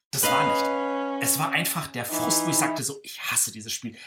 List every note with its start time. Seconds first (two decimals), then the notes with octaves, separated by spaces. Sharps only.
0.23 C#4 B4 D#5 F5
2.10 E3 D#4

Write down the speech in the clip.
Das war nicht. Es war einfach der Frust, wo ich sagte so, ich hasse dieses Spiel.